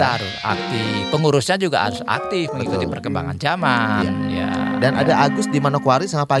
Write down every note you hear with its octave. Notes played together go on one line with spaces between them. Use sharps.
F5 G#5
C2 G2 F#3 E4 F4 A#4 G5
G3 A#3 C4 F5 G5
A#3 B3
F#4 C#5 D#5 G5 C#6 D#6
A4 D#5
F3 A#3 C#4 F#4 A4
A#3
C#3
G#3 C4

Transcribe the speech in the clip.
ya. harus aktif, pengurusnya juga harus aktif mengikuti Betul. perkembangan zaman ya. Dan ya. ada Agus di Manokwari. Selamat